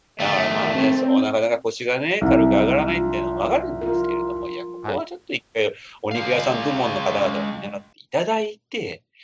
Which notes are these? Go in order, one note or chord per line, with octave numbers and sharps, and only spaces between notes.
D#3 A3
C4
C2 F#3 G3 D#4
D4 F4
F4 A#4
G#3 F5